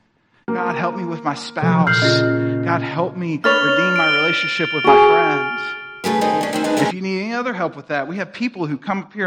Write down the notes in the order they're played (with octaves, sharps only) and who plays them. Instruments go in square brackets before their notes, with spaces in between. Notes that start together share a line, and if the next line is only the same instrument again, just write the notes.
[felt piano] A#3
[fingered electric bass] C3 F3 F#3 [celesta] A4
[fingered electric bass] A#2 [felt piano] F6 [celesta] G6 C7 F#7
[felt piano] C#3 [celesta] F4 D#5
[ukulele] D4 B4 C#5 [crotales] F6 A6 F7
[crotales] D7 G7
[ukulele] F#4 G#4
[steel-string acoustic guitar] C#3 A3 G#4 B4
D#3 C4 D#4 G#4
C#4 D4
D#3 C4 C#4
D4 D#4 G#4 B4 C5
G#3 A3 C#4 E4 A#4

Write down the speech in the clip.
God, help me with my spouse. God, help me redeem my relationship with my friends. If you need any other help with that, we have people who come up here